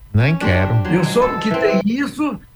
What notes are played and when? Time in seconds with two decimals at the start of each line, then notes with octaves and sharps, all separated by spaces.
0.20 C#4
0.41 D4 G4 C5
0.85 F#3 C5
1.05 G#3
1.22 A4
1.50 E3 C4